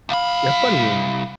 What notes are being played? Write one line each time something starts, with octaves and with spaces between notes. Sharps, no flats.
C2 F5 B5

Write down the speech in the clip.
やっぱりね、